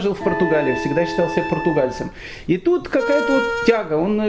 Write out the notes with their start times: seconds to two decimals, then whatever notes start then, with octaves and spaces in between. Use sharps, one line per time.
0.21 E4 G#4 A5
2.97 A#4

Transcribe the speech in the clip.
жил в Португалии, всегда считал себя португальцем. И тут какая-то вот тяга, он